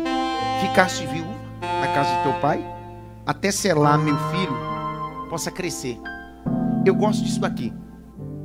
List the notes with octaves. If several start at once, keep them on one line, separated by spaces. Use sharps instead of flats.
C4
F3
D#3 C6
C#3 F3 A3 B3